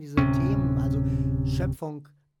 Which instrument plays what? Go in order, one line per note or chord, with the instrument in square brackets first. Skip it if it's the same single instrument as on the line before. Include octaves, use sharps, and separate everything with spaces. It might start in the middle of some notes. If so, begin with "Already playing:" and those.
[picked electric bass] D1 B1 C3 C#4